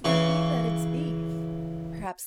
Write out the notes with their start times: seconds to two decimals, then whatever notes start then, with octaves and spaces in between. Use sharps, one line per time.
0.04 C#3 E3 C#6